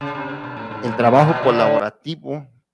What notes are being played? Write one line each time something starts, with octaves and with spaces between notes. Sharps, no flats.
C#3
C3
B2
A#2
A2
G#2
A2
A2
A#2
B2
D3
D3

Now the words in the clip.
el trabajo colaborativo